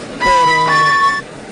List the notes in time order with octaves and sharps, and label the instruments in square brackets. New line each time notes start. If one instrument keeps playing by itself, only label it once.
[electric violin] B5
[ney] C#6 [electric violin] A6